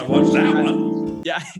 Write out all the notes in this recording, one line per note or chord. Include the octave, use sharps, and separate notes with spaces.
E3 G3 A3 C4 D4 D#4